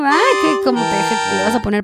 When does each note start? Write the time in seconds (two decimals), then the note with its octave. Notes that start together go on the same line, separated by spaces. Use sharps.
0.11 G4 D5 C6 D#6
0.76 E3 A#4 G5 A5
1.23 G2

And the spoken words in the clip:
va, que como te dije, le vas a poner